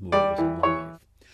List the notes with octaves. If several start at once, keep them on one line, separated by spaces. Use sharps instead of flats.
G3 D5
E3
E3 C#5